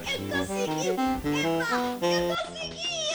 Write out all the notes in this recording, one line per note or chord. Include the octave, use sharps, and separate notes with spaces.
G2
F#2
G3
D#3
F#3
C4
D3
E3
B3
F3